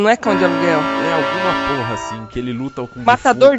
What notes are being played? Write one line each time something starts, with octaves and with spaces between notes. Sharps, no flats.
A2 G3 C#4 E4 A#5